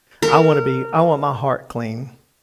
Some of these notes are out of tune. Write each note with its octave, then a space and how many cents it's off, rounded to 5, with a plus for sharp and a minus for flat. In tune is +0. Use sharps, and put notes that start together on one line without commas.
A#4 -25